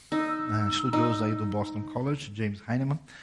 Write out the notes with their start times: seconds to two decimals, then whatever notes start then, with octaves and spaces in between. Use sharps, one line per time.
0.12 D#4 E6
0.93 D#4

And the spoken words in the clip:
uh, estudioso aí do Boston College, James Heinemann,